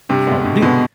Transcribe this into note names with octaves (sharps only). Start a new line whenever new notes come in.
G2 C3
D3 G#3 B3
G2 B2
B2 D3 G#3 B3